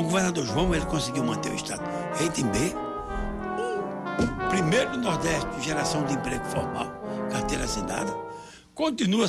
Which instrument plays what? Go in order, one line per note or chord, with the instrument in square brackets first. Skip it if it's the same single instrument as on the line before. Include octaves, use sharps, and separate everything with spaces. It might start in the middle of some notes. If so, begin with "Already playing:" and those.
Already playing: [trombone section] A2 F#3 A3
[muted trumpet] A#3
[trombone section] E2 C#3 F#3 [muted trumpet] B3
[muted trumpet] C#4
[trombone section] G#1 F#2 D#3
[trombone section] D#2 D3 F3 [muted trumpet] D4
[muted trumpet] D#4
[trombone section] C2 B2 G3 B3 D#4 [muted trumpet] G4
[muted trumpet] G#4
[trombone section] E2 B2 G#3 [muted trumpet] G4
[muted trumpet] F#4
[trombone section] F2 D3 G3
[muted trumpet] F4
[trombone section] B1 A#2 F3 A3 C#4 [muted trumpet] F#4
[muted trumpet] F4
[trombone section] G2 D#3 G3 A#3 [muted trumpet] E4
[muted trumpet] F4
[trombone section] G#1 F#2 C#3 E3 [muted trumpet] F#4
[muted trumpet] G4
[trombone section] D2 D3 F#3 B3
C3 F3 G#3
[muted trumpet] G#4
[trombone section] A2 E3 G3 [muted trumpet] A4
[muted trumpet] A#4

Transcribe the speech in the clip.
o governador João ele conseguiu manter o Estado em B, o primeiro do Nordeste de geração de emprego formal, carteira assinada, continua